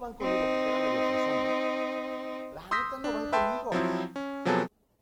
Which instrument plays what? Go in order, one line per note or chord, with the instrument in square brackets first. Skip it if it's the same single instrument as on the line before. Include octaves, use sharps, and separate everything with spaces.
[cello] C4 D#4
[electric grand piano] C6 D#6 E6 G6 A#6 B6
D4
B4 E5 G5 A5 C6
F3 F#3 C4 E4
C#4
C3 F3 F#3 B3 G#4 A4